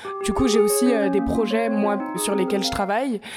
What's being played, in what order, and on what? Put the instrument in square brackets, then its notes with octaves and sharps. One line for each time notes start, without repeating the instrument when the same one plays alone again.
[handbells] G4
G4
G#4
G#4
C#5
C#4
C#4
A#3
F4
C#5
C4
F4
D#4
G#4
C4
A#4
F5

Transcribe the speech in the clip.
du coup j'ai aussi euh, des projets, moi, sur lesquels je travaille,